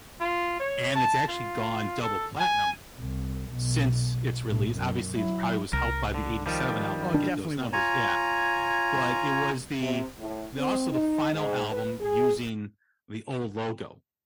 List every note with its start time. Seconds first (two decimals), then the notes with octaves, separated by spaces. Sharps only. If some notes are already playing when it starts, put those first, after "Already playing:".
0.20 F4
0.60 C#5
0.96 A5
1.28 F4
2.02 A4
2.40 G#5
2.99 C2
3.50 B1 B2
4.44 B1 A2
4.77 F#2
5.13 F#3 E4
5.73 C2 A#4
6.15 D3
6.46 D#3 F3 G3
7.14 D4
7.73 F4 C#5 G#5 A#5
9.81 C3
10.19 A2
10.55 C4
10.91 D#4
11.34 G#2
11.71 B4
12.00 G#4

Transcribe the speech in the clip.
and it's actually gone double platinum since its release. Obviously, it probably was helped by the '87 album Oh, to get those was. numbers. Yeah, but it was the, the also the final album using the old logo